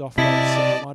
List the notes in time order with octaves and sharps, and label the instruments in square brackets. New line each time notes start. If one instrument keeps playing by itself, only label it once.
[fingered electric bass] C3 [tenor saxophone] E4 [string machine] D5 [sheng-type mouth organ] D#5 A5